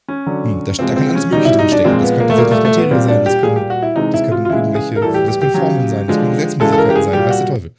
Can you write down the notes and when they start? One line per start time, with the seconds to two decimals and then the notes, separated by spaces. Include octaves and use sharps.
0.09 C#4
0.26 D3 F#3
0.79 C3 F3 G#3 C4
0.96 C4
1.15 C#4
1.32 B2 G3 D#4
1.45 E4
1.59 D#4
1.72 D4
1.84 A#2 F3 G#3 C4
2.03 B3
2.20 A#3
2.30 A3
2.38 A#2 G3 A#3
2.51 A3
2.65 A3
2.77 B3
2.91 A#2 G3 C4
3.08 D4
3.26 G4
3.43 A#2 G3 G#4
3.56 G4
3.70 F#4
3.82 E4
3.96 C3 E3 G#3 D#4
4.14 E4
4.32 F4
4.45 F4
4.49 C#3 E3 G#3 E4
4.62 E4
4.75 G#4
4.96 A#4
5.01 A2 E3 G3 A4
5.14 G4
5.28 G4
5.42 G4
5.54 C#3 F#3
6.08 D3 F3 G#3
6.60 C#3 E3 G#3 A4
6.73 A4
6.78 A#4
6.90 G4
6.95 G#4
7.13 A#2 G3 G4
7.30 F#4